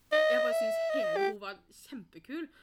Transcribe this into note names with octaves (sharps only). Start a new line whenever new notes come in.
D#5
E5
D#5
E5
D#5
G4